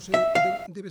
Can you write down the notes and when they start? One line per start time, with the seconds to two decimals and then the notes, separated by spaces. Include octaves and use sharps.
0.14 E5
0.35 F5